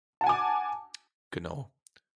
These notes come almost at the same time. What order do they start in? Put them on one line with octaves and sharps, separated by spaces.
A5 F#5 G#5 D6